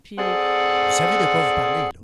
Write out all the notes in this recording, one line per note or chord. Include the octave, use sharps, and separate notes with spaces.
C4 G#4 A4 D5 F#5